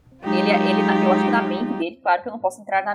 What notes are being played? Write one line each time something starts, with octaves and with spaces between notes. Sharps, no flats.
F#3 G#3 D#4 F4 G4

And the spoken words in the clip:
Ele, ele, eu acho que na mente dele, claro que eu não posso entrar na